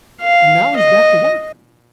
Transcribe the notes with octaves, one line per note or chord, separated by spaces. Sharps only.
F5
D#5